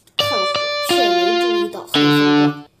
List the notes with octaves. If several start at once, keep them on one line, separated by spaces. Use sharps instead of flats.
D5
D5
F4
D3